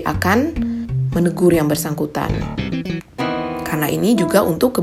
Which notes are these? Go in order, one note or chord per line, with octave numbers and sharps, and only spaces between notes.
F#2
A#3
C3
G3
E3
G#1 G#2
D1
C2 G#2 B2
E3 C4
E3 F#3
D#3 E3 B3 C4
E4